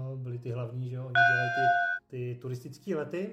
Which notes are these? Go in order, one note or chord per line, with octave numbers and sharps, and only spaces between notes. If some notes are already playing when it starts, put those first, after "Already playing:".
F5 F#6 G6